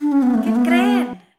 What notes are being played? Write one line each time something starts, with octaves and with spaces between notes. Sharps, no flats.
D4
C#4
B3
A3
A3
B3
B3